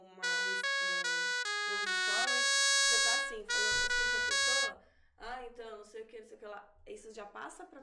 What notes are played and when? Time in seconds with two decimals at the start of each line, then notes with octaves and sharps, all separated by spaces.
0.23 B4
0.64 C#5
1.04 B4
1.45 G#4
1.86 F#4
2.27 C#5
3.49 B4
3.90 B4
4.31 C#5